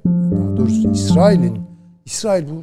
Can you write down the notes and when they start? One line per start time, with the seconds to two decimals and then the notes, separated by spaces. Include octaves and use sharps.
0.05 F3
0.32 G2
0.58 A3
0.84 G2
1.10 F3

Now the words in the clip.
ya daha doğrusu İsrail'in İsrail bu